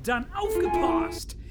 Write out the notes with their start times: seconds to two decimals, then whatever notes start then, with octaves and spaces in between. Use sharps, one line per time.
0.45 A4
0.55 F4
0.65 G#5
0.76 E4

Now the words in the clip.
Dann aufgepasst!